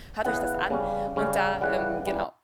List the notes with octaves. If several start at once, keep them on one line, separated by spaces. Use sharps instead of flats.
C#3 E3 B3 F#5
C#3 G3 C#4
C#3 G3 C#4
C#3 E3 G3 F#5
C#3 E3 G3